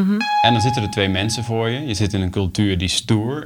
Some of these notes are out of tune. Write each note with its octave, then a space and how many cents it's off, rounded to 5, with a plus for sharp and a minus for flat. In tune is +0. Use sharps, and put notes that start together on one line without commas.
G#5 +5